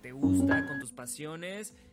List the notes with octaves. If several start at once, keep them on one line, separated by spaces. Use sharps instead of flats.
F#2
C#4
G#6